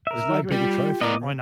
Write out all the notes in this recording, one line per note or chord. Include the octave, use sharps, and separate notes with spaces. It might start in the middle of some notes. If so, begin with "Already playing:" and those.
A#4 E5
G3 F4 G4
B3 E4 A#4 D5 D#5 D6